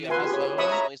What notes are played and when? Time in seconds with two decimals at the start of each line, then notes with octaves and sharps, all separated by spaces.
0.09 F4 B4 G#5 C6
0.22 G4 G#4
0.34 C#5
0.58 C#5 E5 B5 C#6 D#6 E6
0.72 A#5